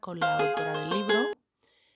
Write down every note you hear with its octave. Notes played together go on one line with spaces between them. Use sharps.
C5 F5
G#4
G#4
C5
C5
G#4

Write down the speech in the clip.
con la autora del libro